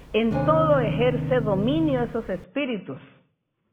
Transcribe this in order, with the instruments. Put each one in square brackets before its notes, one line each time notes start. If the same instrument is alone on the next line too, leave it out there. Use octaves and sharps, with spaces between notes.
[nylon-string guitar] D#2 C3 D4 C5 C#5 G#5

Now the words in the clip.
En todo ejerce dominio esos espíritus.